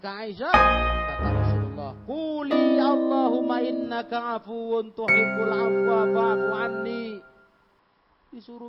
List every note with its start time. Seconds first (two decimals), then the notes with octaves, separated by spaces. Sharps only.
0.54 A#1 C5 D#5 G#5
1.19 D2 G#2 G#3
2.51 C4 E4 D5 D#5
5.08 C3 G3 F6 C#7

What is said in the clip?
ke Aisyah? Kata Rasulullah, Kuli Allahumma innaka afuun tuhibbul afwa fa'fu anni. Disuruh